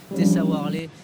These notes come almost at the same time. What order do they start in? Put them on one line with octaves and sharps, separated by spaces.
G3 C#4 F3 D4